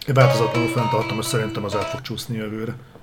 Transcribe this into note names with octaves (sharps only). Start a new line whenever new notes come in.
C#4
D#4
E4
D#4
E4
E4
D#4
E4